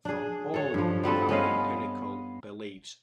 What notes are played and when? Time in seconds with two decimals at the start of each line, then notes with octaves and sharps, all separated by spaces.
0.05 D4 G#4
0.54 A4 C#5
0.74 G2 F3
1.03 G3 B3 C4 A4
1.29 B3 C#4 D#5 F5